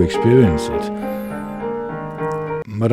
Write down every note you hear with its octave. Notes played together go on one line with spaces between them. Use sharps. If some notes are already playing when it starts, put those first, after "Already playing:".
Already playing: G3 A#4
A#3 G#4
A#2 G4
G#3 G#4
C4
D3
A#3
D#3
D#3
A#4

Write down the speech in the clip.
experience it. But